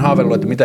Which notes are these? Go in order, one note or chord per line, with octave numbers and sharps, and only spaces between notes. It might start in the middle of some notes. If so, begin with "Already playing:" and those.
D#3 F#3 G3 E4